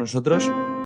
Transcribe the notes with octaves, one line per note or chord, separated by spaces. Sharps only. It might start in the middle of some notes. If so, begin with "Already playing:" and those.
C4